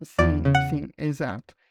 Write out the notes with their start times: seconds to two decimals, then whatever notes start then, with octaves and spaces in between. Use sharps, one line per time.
0.18 E2 D5
0.45 C#3
0.55 F#5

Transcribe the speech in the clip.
Sim, sim, exato.